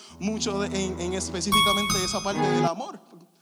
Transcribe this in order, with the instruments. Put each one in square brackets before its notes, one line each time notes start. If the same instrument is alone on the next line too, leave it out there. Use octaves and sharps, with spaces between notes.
[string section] E2
[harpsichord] C#6
D#6
[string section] D#3 B3 G#4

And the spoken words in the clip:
mucho en, en, específicamente esa parte del amor.